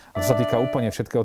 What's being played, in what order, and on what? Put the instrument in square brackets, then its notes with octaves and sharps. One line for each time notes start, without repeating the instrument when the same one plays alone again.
[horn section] D4 D5 [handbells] E5